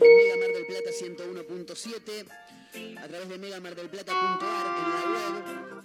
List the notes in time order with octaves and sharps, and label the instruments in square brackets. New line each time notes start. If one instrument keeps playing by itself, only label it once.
[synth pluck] A#4 C#7
[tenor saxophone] F#4
[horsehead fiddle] F4 [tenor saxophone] G4